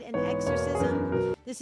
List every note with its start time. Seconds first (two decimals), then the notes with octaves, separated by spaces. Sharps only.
0.14 G#2 E3 B3 C#5
0.30 C#5
0.47 E2 B2 A#3 C#5
0.75 G#4
0.80 F#2 E3 B3 A#4
1.12 B2 F#3 B3 A#4